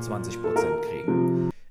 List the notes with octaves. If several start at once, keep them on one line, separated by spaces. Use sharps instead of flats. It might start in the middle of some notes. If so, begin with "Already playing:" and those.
Already playing: A#2
A4
A#4
C3 F3